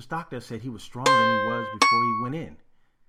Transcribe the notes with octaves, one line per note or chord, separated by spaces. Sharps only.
C5
C#6